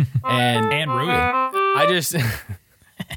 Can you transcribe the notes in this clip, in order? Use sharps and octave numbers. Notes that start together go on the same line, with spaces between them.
C4
F#5
A4
C4
B3
C4
G4
D5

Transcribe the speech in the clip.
and and Rui. I just